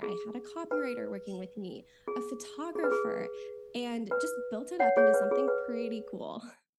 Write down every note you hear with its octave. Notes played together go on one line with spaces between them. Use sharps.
G#4
B4
G#4
G#4
B4
G#4
B4
C#5 F#5
G#4 C#5
B4
G#4
B4